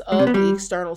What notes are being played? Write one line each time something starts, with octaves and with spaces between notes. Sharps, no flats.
G#3
C3
B3
G3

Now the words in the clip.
of the external